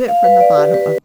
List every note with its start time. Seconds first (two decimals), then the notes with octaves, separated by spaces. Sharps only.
0.08 F5
0.24 B4
0.41 D5
0.57 G4
0.74 B4